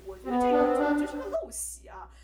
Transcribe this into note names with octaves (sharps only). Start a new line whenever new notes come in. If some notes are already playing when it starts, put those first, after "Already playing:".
C4
B3
D4
C4
D4